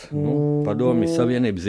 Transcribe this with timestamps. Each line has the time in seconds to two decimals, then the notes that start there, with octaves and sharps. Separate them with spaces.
0.12 D3
0.84 E3